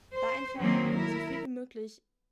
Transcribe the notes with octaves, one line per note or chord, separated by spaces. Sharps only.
C5
D#3 F#3 A#3 C4 C#4
E4 A#4